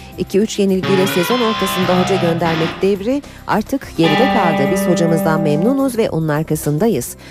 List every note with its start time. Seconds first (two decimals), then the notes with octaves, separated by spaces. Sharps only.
0.83 C#3
1.06 A#4 B4
1.30 G3 C6
1.82 C2
2.46 G2 F3
4.04 G3 G4 G#4